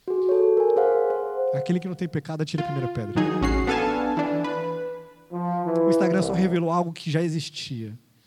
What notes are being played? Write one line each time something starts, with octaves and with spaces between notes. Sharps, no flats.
F#4 G#4
A4 C#5
A#4 G#5
G#4 C5 F5 F#5
C5
F4
D#3 F#3 D#4 G#4
A1 C#4 F#4 C7
B3 D4 A4 F5 G#5 A5
E3 D4
B4
F3
E3
C2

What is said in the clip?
Aquele que não tem pecado, atira a primeira pedra. O Instagram só revelou algo que já existia: